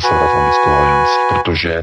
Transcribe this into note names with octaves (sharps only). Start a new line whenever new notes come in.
F#4 B4 G#5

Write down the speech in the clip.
Severoatlantickou aliancí, protože